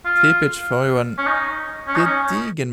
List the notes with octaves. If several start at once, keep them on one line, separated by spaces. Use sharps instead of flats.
F4
C#4
D#4
C#4
D#4
C#4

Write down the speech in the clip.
Tripic får jo en gedigen